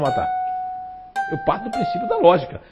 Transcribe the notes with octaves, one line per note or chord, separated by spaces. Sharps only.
F#5
G5
F5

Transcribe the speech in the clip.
matar? Eu parto do princípio da lógica.